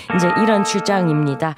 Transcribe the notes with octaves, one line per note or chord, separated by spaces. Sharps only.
A#3 A4 D#5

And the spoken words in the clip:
이제 이런 주장입니다.